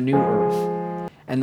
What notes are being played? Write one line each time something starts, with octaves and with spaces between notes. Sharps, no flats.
F3 G#3 G#4 G#5
G#4 G#5